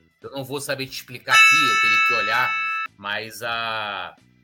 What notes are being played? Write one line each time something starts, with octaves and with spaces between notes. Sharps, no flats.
E6 G#6 A6 C#7 E7 F#7